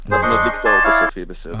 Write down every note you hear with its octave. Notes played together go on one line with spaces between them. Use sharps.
G#4 C5
D4 D#5 C6 C#6
D5 G#5 A5 C6
E4 C#5 F5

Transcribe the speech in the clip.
אנחנו נדליק את האור בסוף, יהיה בסדר.